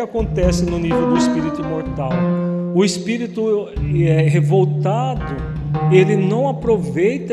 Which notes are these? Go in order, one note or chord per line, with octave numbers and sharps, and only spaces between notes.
D#3
F3
G#3
B3
D#4
D4
C4
D#3
F3
D3
F3
D#3
D#3
D3
D#3
F3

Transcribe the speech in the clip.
acontece no nível do espírito imortal? O espírito é, revoltado, ele não aproveita